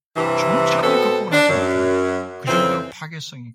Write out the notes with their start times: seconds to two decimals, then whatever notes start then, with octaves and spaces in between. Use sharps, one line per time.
0.17 G2 C3 E3
0.83 B2 B3 C4 A4
1.32 D4
1.49 F#2
2.48 F2 C#3 E3 C4